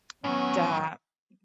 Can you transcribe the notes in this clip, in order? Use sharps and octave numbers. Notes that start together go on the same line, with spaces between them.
A2 D#3 F#3 B3 C#4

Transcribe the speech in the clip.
da